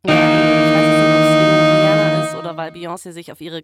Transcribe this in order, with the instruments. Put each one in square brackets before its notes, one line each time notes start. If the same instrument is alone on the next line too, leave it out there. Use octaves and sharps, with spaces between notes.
[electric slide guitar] D#3 E3 A#3 [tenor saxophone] D#4